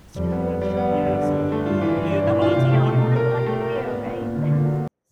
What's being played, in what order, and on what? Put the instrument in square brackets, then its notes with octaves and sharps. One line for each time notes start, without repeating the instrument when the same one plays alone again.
[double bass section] F2 [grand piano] G3
[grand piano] B3
B3
G3
B3
D3
[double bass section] F#2 [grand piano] G3
[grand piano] D3
D4
A3
[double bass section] G2 [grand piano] F4
[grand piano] E3
E3
D4
[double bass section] A#2 [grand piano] E3
[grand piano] F4
[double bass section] C3 [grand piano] G4
[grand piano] A3
[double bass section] B2 [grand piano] A3
[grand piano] A3
A#4
G4
A3
A#4
B3
A#2
A#2
A#2
[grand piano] A#2 [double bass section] D3
[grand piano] A#2
F#3